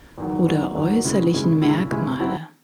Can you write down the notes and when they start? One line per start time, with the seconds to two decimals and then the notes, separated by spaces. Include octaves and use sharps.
0.18 E2 D#3 F#3
0.46 E2 D#3 F#3
0.76 E2 D#3 F#3
1.04 C#3 G#3 C#4 E4
1.34 C#3 G#3 C#4 E4
1.62 C#3 G#3 C#4 E4
1.91 C#3 G#3 C#4 E4
2.20 F#3 C4 E4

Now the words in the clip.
oder äußerlichen Merkmale